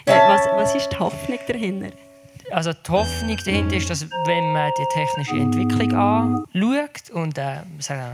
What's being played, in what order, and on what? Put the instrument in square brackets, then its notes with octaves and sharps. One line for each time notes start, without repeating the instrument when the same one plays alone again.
[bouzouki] C#4 E5 A5
[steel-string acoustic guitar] E2 [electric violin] G6
[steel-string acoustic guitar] F2 [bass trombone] G#2 [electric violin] C#4
[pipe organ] C5 A#5
G#2 B3 G#4